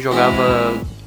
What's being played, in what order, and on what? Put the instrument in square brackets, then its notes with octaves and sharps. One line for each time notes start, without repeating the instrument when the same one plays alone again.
[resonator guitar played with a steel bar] E3 [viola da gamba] G#3 [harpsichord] C4 F#4 G#4 [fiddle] E4 F6